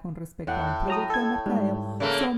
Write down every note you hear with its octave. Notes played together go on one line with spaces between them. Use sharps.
E2 A2 F#5
F#3 A#5 D#6
A4 G#6
G#2 G3
C#3 A3 A#3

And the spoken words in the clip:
con respecto a un proyecto de mercadeo son